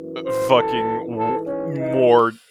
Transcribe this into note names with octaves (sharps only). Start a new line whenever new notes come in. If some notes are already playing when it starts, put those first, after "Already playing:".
Already playing: F#2 E3
C5
A4
G#2 E3 A4
C#4
D#4